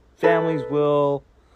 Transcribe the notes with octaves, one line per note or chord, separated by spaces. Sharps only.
D#4 A4 B4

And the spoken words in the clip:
families will